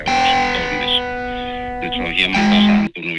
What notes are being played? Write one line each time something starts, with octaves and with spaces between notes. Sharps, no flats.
B3 G5
G#3 G5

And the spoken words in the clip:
eurossa tonnissa. Nyt se on hieman tasaantunut